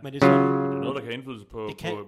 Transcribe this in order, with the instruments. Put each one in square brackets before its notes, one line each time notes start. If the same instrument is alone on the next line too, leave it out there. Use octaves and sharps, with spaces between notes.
[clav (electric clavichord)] C#3 F#3 F4